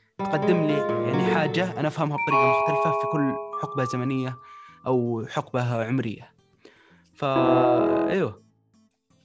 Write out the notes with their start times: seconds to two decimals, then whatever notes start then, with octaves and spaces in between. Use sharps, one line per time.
0.19 G3
0.42 G#3
0.69 F4
0.89 A#2
1.13 F#3
1.26 A4
2.15 A#5 D7
2.30 G#4 E5 G#5 B5 C#6 D#7
3.53 D6
7.36 B2 E4
7.79 G#3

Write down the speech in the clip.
تقدم لي يعني حاجة أنا أفهمها بطريقة مختلفة في كل حقبة زمنية أو حقبة عمرية. فا إيوه.